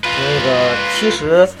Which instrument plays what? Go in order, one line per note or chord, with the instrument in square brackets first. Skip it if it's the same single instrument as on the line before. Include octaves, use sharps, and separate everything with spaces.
[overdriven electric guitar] F4 B4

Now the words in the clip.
那个，其实